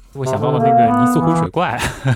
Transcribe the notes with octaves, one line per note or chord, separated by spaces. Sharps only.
C3
D3
A#3
B3
E3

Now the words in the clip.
我想到了那个尼斯湖水怪，